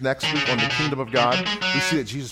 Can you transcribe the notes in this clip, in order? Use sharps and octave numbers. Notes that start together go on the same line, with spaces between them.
D#3
C#3
C#3
C#3
B2
C#3
F#3
G#3
F#3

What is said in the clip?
next week on the kingdom of God. We see that Jesus